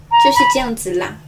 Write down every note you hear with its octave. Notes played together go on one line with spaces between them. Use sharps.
A#5
B5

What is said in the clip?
就是这样子啦。